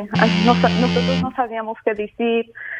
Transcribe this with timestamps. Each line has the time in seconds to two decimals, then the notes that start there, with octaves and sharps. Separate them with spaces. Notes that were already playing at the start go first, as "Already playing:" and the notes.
0.15 F2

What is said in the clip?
ah, no sa- nosotros no sabíamos qué decir,